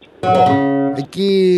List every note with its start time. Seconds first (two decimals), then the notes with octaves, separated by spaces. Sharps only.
0.23 F#3
0.35 F#3
0.46 C#3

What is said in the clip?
Ναι. Εκεί,